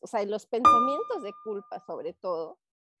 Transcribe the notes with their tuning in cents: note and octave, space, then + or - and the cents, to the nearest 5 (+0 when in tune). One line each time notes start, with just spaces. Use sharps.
D6 +40